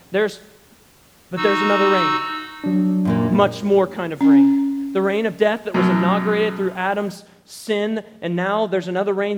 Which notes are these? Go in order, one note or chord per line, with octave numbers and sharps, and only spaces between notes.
D#4 F#4 E6
F#3 D4
F#2 A#2 A#3
C#4
F#2 B2 F#3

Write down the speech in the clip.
There's, but there's another reign, much more kind of reign. The reign of death that was inaugurated through Adam's sin, and now there's another reign,